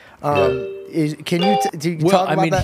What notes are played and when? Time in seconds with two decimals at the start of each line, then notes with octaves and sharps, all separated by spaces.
0.36 G4 A#4 D5
1.39 G#4 C5 G5